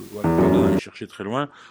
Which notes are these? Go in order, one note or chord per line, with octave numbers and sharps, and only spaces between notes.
E2
F#2
G2